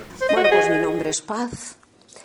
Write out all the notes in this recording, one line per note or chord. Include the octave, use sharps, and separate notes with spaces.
C5
D#5
F#4
D#5
G#4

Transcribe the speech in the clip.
bueno, pues mi nombre es Paz.